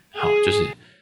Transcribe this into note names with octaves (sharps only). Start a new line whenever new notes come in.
G#4